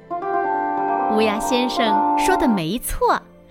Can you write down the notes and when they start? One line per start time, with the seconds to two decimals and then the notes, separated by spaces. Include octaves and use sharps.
0.10 F4
0.22 G4
0.33 F4
0.44 D4
0.77 G3
0.88 A#3
0.99 C4
1.43 A#3
1.77 F4
1.86 D4
2.31 F4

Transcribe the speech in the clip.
乌鸦先生说的没错，